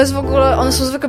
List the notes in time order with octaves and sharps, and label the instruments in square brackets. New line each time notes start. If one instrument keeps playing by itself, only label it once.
[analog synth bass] F#2
[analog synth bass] D#2 [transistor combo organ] E4 G4 A4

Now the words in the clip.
jest w ogóle, one są zwykle